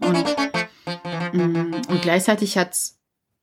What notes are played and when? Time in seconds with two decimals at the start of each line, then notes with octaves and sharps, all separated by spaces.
0.02 D4 F4
0.14 C#4 E4
0.25 A#3 D4
0.37 A3 C#4
0.54 F3 A3
0.87 F3
1.05 F3
1.12 E3
1.20 F3
1.39 E3
1.55 E3
1.73 F3
1.89 F3